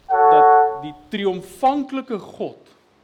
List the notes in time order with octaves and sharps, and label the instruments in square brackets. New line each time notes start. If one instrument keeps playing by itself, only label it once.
[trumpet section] F#4 A4 C#5 F#5